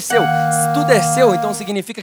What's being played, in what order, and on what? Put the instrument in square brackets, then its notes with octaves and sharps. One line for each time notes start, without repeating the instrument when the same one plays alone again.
[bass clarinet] D#3 [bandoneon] A#3 [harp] F#5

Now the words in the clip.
seu. Se tudo é seu, então significa